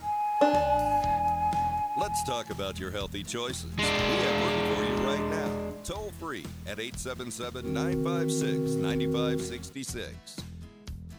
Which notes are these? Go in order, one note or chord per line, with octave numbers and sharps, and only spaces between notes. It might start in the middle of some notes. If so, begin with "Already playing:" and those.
G#5
D4
G#3 D4
D#3 C4 F#4 A#4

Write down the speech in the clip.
Let's talk about your healthy choices. We have room for you right now. Toll free at 877 956 9566.